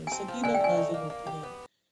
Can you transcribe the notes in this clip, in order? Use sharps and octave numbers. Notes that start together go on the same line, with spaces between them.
G#5
C4 A5
F3
D3 G#5
G5
A3 G#5
D#4
A#3
A#3
G4
B3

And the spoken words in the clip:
ہے، سکینت نازل ہوتی ہے،